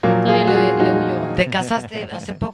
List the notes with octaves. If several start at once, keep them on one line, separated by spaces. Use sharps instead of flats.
A#2 F3 F#3 A#3
F4 G#4
F#4
F4 G#4
A#2 F3 D#4 F#4